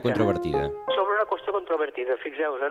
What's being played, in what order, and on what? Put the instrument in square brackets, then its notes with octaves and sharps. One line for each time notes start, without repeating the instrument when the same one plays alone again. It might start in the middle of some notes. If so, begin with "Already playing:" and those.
[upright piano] D#4
F4
G#4
C5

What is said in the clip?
exacte. controvertida. Qüestió controvertida, fixeu-vos, eh?